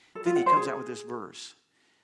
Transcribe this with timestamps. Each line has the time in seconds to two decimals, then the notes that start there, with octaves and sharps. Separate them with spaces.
0.15 A4
0.26 F4
0.36 F#5
0.46 C5
0.57 G#4